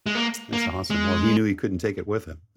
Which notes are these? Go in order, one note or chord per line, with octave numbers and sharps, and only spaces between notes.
G#3
A#3
A#3
G#3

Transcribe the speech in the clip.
That's awesome. Well, he knew he couldn't take it with him.